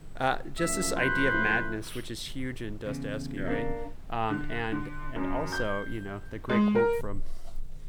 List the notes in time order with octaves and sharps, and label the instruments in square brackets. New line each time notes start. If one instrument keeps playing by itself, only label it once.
[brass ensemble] F#2 F3 A3 [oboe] E5
[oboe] B4 [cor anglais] C5
[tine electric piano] E4
[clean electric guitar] E2 C#3
[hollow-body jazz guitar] A#3 D4
[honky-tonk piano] D3
D3
F#2
G6
G#3
A#4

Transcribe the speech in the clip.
Uh, just this idea of madness, which is huge in Dostoevsky, Yeah. right? Um, and and also, you know, the great quote from